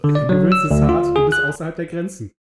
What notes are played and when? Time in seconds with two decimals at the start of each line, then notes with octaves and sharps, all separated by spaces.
0.04 D3
0.15 D5
0.29 F#3
0.52 E6
0.71 D2
0.89 F4
1.16 G#4
1.32 F#6